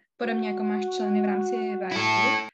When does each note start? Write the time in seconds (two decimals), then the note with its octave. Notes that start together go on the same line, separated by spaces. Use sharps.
0.22 F#4
1.91 E4 A4